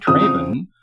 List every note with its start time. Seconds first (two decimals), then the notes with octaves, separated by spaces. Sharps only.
0.07 F2 C#3 F3 C4 D#6